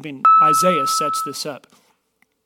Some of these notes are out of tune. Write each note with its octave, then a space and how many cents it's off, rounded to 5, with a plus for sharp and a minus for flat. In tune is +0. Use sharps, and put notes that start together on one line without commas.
E6 -15